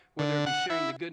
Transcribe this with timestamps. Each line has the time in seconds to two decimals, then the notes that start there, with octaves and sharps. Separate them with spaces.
0.19 D3
0.46 F#5
0.70 E4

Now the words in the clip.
whether it be sharing the good